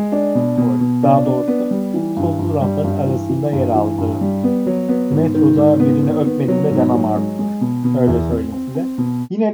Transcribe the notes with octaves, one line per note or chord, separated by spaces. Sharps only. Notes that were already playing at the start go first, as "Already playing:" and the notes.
Already playing: G#3
D4
B2
B2
B2
D4
D4
B3
G3
E3
G2
G2
G3
G2
E3
E3
G2
E3
G2
G3
B3
F#3
B3
G#2
D#3
G#2
B3
D#3
B3
F#3
G#2
F#3
G#3
G#3
B2
B2
E2
C4
C4
C4
B2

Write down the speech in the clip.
koydu. Daha doğrusu tozlu rafların arasında yer aldı. Metroda birini öpmedim de demem artık. Öyle söyleyeyim size. Yine